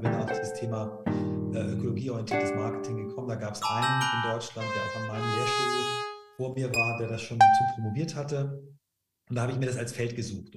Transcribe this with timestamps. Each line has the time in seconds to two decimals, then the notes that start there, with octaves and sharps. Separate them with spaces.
0.05 A#2 D3 E3 G3 A3
0.28 A4 C5 F#5 G5
1.06 G2 A#2 D#3
2.31 D4 G4 F#5
3.62 G#5 A5 B5 D6 E6
3.82 A5 E6 G6 A#6 F#7
4.01 G#5 B5 F#6 D7 F#7 G7
4.60 C5
5.13 G#4
6.74 D#7
7.41 G5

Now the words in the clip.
Bin dann auf dieses Thema äh, ökologieorientiertes Marketing gekommen. Da gab es einen in Deutschland, der auch an meinem Lehrstuhl vor mir war, der das schon zu promoviert hatte. Und da habe ich mir das als Feld gesucht.